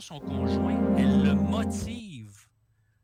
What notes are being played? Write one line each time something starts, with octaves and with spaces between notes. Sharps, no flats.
F2 G3 G#3 A#3 C4